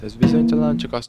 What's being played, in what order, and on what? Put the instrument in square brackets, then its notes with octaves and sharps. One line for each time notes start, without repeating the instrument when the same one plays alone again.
[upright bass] E3 A#3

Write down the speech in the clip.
ez bizonytalan, csak azt